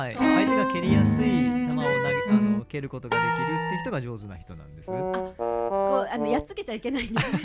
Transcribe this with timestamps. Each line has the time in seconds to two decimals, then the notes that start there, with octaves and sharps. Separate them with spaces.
0.17 C4 D#4
0.50 C5
0.86 D#2 G#2
1.19 B3
1.83 B4
2.25 G#3 A3
3.12 E3 A#4 A5 A#5
4.88 F#3
5.40 A#2
5.70 G3
6.16 D3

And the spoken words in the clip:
はい、相手が蹴りやすい球を投げあの蹴ることができるって人が上手な人なんです。こうあのやっつけちゃいけないんですね。